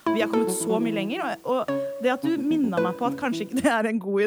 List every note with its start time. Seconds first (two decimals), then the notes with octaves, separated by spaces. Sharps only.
0.06 A2 E4
0.20 A2
0.33 B2 A4
0.47 F#3
0.60 E3
0.69 F#3
0.78 E3
1.68 C#3 C#5
2.23 C#3
2.36 A2
2.50 E2
2.63 F#2
2.77 A2 B4
3.04 C#3
3.32 E3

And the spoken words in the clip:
Vi har kommet så mye lenger. Og, og det at du minna meg på at kanskje ikke det er en god